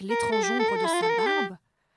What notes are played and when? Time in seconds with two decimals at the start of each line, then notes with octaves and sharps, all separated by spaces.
0.10 A#4
0.32 A4
0.43 G4
0.59 A4
0.69 A#4
0.76 A4
0.86 E4
0.94 F4
1.02 A4
1.10 A#4
1.18 A4
1.27 G4